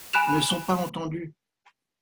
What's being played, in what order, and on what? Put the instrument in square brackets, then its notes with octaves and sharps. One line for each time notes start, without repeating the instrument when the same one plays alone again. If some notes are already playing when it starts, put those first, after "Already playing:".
[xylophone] G#5 B5 F#6 E7 F7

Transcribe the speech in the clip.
ne sont pas entendues.